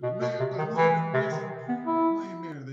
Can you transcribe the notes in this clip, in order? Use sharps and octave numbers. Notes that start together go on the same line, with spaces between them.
B2
B2
C3
D#3
E3
C3
D#3
B3
E4